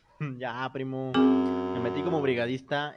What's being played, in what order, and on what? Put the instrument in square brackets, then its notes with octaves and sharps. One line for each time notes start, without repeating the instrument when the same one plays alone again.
[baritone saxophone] F#2 [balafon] C4 G#4 D6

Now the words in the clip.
ya, primo. Me metí como brigadista.